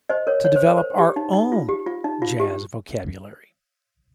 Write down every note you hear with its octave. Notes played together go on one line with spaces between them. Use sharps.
C5 D#5
A#4 C#5
C#5
C5
A#4
C5
G4
D#4
D#4
F4
G4
F4
D#4
F4
G4